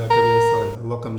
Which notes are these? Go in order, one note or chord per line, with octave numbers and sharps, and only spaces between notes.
A#4